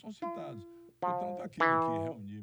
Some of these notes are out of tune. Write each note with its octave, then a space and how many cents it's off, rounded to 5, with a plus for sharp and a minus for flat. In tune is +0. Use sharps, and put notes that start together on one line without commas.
F4 -45
F3 +30
E3 -15